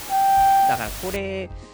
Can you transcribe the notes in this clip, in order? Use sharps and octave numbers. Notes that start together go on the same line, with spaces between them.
G5